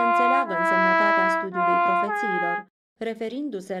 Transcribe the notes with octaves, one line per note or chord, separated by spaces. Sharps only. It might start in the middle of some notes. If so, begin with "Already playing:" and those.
Already playing: F4
E4
F4
G#4